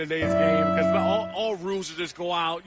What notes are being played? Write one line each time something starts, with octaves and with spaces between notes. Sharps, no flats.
F#2 A#2 F#3 E4 D5 E5